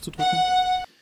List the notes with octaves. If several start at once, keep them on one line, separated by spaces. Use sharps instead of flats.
F#5